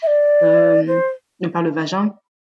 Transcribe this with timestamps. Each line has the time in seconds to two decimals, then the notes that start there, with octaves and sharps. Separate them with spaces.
0.02 E5
0.07 D5
0.87 C5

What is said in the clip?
par le vagin,